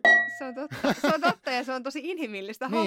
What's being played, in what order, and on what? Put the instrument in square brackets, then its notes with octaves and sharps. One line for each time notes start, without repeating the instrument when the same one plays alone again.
[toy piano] F5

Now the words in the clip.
Se on totta. Se on totta ja se on tosi inhimillistä niin.